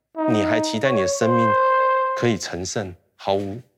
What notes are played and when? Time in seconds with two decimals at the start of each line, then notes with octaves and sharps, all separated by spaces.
0.17 D#4
0.85 C#5
1.22 C5